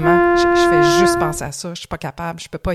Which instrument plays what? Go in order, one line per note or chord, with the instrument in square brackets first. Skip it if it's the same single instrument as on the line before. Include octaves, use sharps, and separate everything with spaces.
[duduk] F4